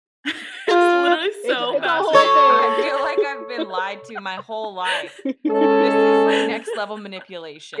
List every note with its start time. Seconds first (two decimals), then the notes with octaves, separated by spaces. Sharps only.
0.69 F4
2.13 A4 C#5
5.49 G#3 C#4 A4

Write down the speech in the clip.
it's literally so it's a fascinating. I feel like I've been lied to my whole life. This is like next level manipulation.